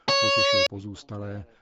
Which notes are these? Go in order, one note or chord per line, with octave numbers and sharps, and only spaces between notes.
C#5